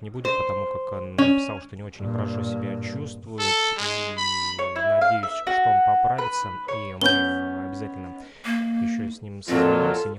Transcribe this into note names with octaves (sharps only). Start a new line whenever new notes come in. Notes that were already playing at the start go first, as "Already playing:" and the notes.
C5
C#4
G2 A#2
A4
G#3
B5
C#5
E4
F5
E5
F#4
B4
C#5
B3 C#4 G6 G7
A#3
F2 A#2 F#3 C4 F4 A4